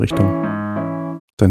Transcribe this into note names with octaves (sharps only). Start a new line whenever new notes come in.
E3 C#4 E4
G#2
E3 C#4 E4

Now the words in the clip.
Richtung, dann